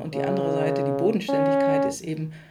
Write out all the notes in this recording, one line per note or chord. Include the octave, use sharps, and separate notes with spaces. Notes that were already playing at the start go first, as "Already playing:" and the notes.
C#3
C#4